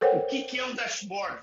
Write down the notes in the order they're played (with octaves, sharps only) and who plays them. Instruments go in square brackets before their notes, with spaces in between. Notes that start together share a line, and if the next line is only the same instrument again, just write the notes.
[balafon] A4 A#4 C5 C#5 F#5 G5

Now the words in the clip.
O que, que é um dashboard?